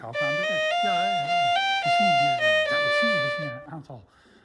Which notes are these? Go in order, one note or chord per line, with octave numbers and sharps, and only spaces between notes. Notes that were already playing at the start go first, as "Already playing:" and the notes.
D5
D#5
F5
F5
G5
F5
D#5
D5